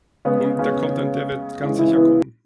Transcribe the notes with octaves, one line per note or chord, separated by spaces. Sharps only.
C#3 G#3 B3
C#3 C#4
C#3 E3 G#3
E3 E4
B3